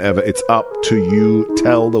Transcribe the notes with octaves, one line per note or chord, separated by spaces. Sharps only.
C5
B4
A#4
G#4
A4
G#4
D#4
E4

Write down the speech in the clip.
ever. It's up to you. Tell the